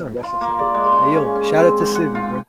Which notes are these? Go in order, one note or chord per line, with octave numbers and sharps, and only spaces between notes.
F4
A#3
D5
G#3
C#3
C#4
C#4
C4
G#2
F#5
F4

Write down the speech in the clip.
up. percent. That's what's up. Hey yo, shout out to Civi, bro.